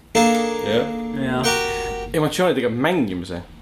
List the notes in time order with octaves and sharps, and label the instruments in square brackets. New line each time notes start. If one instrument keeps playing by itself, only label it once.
[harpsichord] A#3 D4 D#4 G#4 A4
F#4 G4 A#4 F#5 G5